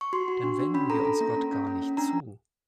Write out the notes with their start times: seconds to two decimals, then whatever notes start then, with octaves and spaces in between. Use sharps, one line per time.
0.01 C#6
0.13 F#4 C6
0.28 F#4
0.43 D4
0.59 D4
0.74 C#4 B5
0.90 A4 A#5
1.05 A4
1.20 A#3 A#5
1.36 C#4
1.52 C#4
1.67 C#4
1.82 C#4
1.97 D4 A#5